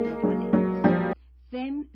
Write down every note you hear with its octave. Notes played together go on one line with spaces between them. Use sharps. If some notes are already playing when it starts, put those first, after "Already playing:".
Already playing: G#3 A#3
F#3 G#3
F#3 G#3
F3 G3